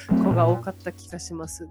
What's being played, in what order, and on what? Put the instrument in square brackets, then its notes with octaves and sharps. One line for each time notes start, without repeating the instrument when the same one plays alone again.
[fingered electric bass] F#3 A3 C4
A#2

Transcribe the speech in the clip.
子が多かった気がします。